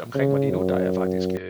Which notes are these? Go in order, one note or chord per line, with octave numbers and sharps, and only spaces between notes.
C#3
F#2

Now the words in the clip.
omkring mig lige nu. Der er faktisk